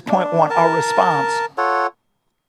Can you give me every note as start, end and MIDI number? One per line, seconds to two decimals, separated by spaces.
0.08 0.49 62
0.50 1.46 70
0.50 1.46 81
1.58 1.87 65
1.58 1.87 69
1.58 1.87 73
1.58 1.87 78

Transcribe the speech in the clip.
point one our response